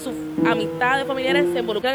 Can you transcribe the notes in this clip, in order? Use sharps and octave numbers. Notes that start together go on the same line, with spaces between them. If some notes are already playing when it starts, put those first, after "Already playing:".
Already playing: D#3
E3
F3